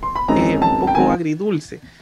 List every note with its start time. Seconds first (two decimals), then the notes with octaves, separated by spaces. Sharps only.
0.03 C6
0.15 B5
0.28 F#2 D#3 G#3 C4 A#5
0.62 A5
0.87 G5
0.95 D#3 G#3 C4 G#5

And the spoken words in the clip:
eh, un poco agridulce.